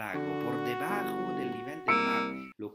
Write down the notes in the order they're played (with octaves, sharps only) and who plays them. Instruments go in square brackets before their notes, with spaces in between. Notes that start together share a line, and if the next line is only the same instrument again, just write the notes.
[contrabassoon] D3 [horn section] F#4
[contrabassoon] G1
[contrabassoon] C2 [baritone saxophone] A#3 [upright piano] E6 C#7 D7